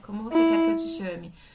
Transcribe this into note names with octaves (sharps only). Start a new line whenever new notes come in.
E4